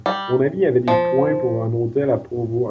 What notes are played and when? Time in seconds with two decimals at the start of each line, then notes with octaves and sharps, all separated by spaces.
0.06 G3
0.88 F3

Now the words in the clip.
mon ami avait des points pour un hôtel à Provo.